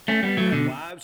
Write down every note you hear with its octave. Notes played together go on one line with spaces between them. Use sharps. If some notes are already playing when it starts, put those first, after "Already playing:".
A3 C#4
G3 B3
F#3 A3
B2 D3